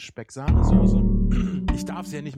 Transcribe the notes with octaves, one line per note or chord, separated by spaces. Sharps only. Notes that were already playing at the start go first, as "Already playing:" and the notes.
D1 B1
F#3 G3
D4